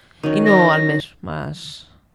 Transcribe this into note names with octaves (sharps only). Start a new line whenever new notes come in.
D#3 F#3 C#4
A#6